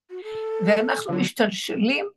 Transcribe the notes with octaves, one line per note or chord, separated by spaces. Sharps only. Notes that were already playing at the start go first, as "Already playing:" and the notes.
F#4
A4
D3 F#3